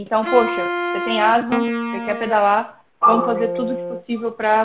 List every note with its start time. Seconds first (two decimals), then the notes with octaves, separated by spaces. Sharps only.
0.24 F4
1.52 A#3
3.04 F3